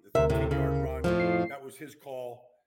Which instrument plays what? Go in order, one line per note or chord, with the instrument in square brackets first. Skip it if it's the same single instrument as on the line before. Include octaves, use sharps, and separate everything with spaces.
[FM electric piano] D2 A#4 [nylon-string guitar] C3 E5
[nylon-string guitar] A2 C3
C#3
F2 A2 F3
[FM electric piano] C7